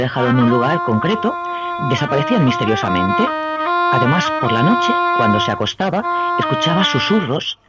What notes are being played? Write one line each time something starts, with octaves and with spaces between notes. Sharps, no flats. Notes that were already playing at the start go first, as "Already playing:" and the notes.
A#3
C4
D4
D#4
F4
F4
D4
D#4
F4
G4
D#4
F4
F4
D#4
D#4
F4
D4
D#4
D#4
F4
F4
D#4
D4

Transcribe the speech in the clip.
dejado en un lugar concreto desaparecían misteriosamente. Además, por la noche, cuando se acostaba, escuchaba susurros